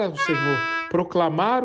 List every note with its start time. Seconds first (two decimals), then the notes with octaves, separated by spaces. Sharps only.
0.18 C#5
0.25 F4
0.33 E4